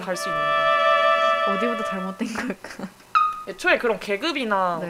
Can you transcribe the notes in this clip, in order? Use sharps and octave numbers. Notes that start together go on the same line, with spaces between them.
D5 E5
D#6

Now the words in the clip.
갈 수 있는가. 어디보다 잘못된 걸까? 애초에 그런 계급이나 네.